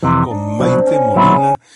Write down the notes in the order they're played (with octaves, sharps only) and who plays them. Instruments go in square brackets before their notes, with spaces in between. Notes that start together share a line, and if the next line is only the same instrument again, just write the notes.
[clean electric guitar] F2 C3 E3 [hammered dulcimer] D#4
[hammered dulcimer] D4
[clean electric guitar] C2 B2 F#3 [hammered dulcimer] C4
[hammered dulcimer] C#4
[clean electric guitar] B1 A#2 F#3 B3 E4 [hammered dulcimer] D#4
[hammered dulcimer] G#4